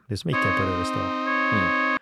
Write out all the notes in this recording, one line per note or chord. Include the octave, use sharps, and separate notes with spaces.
C4 D#4 C#5
C#5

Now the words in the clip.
De som ikke er på rødlista. også. Mm.